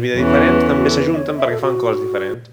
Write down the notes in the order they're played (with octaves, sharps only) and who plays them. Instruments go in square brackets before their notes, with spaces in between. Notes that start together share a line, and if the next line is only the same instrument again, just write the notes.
[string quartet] E2 E3 C#4 [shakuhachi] A4
[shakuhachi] C#5
B4
A4
F#4
A4
B4
E5
C#5
E5
A4
F#4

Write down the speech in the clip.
vida diferents també s'ajunten perquè fan coses diferents.